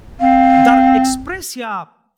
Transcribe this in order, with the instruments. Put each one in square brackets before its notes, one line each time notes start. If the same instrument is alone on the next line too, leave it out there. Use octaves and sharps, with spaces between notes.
[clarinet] C4 [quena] F5